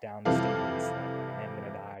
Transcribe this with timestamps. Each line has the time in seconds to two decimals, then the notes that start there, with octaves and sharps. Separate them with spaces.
0.25 F2 C3 E3 G3 A4 F5